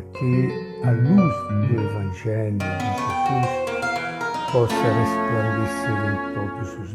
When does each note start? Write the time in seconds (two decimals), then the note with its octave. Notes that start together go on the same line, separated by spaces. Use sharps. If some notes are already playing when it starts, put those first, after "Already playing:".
0.15 C5
0.33 F#3
0.50 A4
0.83 B2
1.05 B3
1.18 D5
1.50 G#2
1.63 C#3
1.78 A#4
2.60 D#3
2.80 B3
2.98 A3
3.10 G5
3.26 F#4
3.43 C5
3.67 A#3
3.82 F5
3.96 E3
4.21 A#4
4.34 D#4
4.48 E4
4.69 F3 A3 C#4 E5